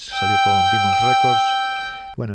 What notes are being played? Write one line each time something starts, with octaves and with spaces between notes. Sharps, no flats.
G5 E6